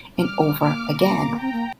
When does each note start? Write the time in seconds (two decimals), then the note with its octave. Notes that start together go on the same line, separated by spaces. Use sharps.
0.19 G3 D6 F6
0.60 A#3 D6 F6
1.00 A#3 A#5 D6
1.41 C4 G5 A#5
1.53 A#3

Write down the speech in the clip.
and over again.